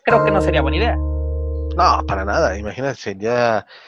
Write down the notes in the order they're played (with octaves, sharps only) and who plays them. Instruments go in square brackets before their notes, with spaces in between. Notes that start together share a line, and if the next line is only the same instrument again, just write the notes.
[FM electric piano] D2 D#4 A4 A#4 C5